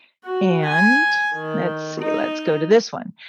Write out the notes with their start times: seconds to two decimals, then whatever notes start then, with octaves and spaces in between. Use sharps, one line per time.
0.25 F#4
0.66 G#5
1.35 D#3
2.01 D#4